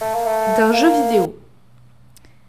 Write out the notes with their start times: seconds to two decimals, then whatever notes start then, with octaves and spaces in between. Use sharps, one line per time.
0.01 A3
0.14 A#3
0.26 A3
0.73 A#3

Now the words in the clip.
d'un jeu vidéo?